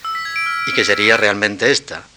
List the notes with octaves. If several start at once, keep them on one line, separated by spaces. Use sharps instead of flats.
E6
B6
G#6
D7
F6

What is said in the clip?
y que sería realmente esta.